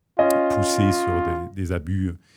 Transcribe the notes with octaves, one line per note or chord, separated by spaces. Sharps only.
C#4 F4 D#5